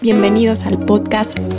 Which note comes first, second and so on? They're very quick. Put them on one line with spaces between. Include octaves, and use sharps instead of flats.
B3 E4 G4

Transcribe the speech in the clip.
Bienvenidos al podcast